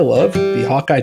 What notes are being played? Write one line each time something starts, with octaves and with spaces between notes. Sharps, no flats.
E3
G3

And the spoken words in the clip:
love the Hawkeye